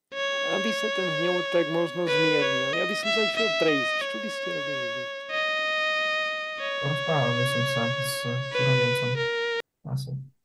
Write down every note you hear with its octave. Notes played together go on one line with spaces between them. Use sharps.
C#5
B4
C#5
D#5
E5
E5
D#5
C#5
D#5
C#5
B4
A#4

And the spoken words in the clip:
aby sa ten hnev tak možno zmiernil. Ja by som sa išiel prejsť. Čo by ste robili vy? Rozprával by som sa s súrodencom. Asi.